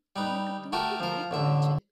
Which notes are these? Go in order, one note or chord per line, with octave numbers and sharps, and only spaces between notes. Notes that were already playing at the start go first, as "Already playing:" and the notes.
G3 D#4 B4
A3 F#4 G4 A4 A#4
F3 A#4
A1 D3 E5